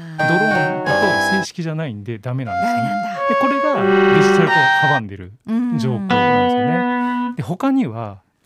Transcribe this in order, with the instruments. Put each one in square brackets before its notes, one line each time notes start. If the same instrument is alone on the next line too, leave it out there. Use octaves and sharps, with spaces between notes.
[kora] D#3 [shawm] G5
[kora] F#3 F#4
[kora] G2 C4 [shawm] G#5
[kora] E4
[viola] F5
C#5
G3 F#4
G5 A#5
[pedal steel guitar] B3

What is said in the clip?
うん、ドローンだと正式じゃないんでダメなんですよ、ね、でこれがデジタル化を阻んでる条項なんですよね。で他には